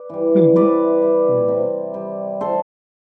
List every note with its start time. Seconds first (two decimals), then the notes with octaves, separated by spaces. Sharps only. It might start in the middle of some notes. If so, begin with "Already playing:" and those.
Already playing: B4 D5
0.09 E3 G3
0.56 C3 B4 D5
1.02 G3
1.48 C3
1.94 G3
2.41 A4 C5